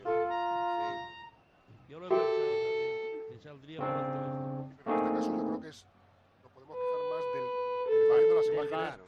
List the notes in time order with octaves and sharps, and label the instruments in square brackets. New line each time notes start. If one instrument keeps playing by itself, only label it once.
[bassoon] F4 [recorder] A4
[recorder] A#5
[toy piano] F#4 A#4 G5 [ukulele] G4 E5 [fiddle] A4
[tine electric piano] C#3 C4 D4
A3 A#3 C4 D4 D#4 G#4
[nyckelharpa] B4
A4